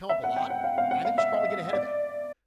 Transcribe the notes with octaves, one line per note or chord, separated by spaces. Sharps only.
E5
F#5
G5
F#5
F5
F5
F#5
F5
E5
D#5
D5